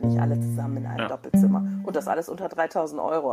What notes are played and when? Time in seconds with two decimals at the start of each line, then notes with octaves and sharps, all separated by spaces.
0.03 A#2
1.34 G3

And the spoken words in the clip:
Nicht alle zusammen in einem ja. Doppelzimmer. Und das alles unter 3000 Euro.